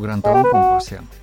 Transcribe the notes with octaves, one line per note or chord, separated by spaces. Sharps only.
G#3
G4
B4
F#4